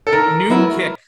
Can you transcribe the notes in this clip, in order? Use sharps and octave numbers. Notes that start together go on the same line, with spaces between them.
A4
D#3 A#4
F#3 B3 E4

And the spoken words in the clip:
Noon kick.